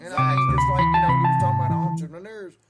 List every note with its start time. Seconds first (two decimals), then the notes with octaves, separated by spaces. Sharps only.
0.17 C3 D6
0.37 D6
0.49 D2
0.58 B5
0.79 E3 B5
0.94 A5
1.09 C3 B5
1.24 A5
1.40 G#2
1.70 E3